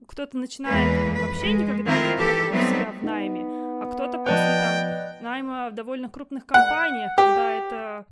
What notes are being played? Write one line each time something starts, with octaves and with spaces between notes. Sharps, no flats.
E2 E3 G#3 A#3 B4
F2 B4
G#3
D#3 C4 E4 F4 A#4
E3 G4 A4
F#3 G3 A3 B3 C4 D#4
B3 D#4
F3 B4 D5 D#5 G5 A5 F#6
F#5
G4